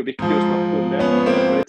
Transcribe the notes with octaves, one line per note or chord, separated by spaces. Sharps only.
G#2 F3
B3 C#4
A#3 C4